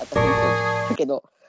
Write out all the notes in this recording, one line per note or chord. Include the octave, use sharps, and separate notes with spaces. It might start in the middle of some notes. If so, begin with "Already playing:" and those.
A2 F3 G#4 A#4 D5 A5 C#6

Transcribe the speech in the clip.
私んちより。だけど